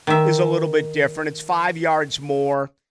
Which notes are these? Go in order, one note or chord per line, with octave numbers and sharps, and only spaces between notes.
D#3 E5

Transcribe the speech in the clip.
is a little bit different. It's five yards more,